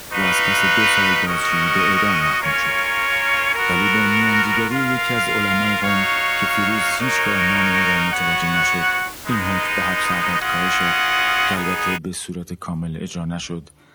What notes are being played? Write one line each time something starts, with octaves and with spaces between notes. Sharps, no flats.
D#4 F#4 B4 F5
C#4 F#4 A#4 D#5
A#3 C#4 F4 A#4 C#5
B3 F#4 A#4
F4 A#4 F5
D#4 F#4 C#5 F5
D#4 F#4 A#4 C#5
B3 F#4 C#5 F#5
G#3 B3 D#4
C#4 F4 G#4 D#5 F#5
B3 D#4 G#4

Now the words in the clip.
و از پس دو سال بازجویی به اعدام محکوم شد. ولی با میانجیگری یکی از علمای قوم که فیروز هیچگاه نام او را متوجه نشد این حکم به حبس ابد کاهش یافت که البته به صورت کامل اجرا نشد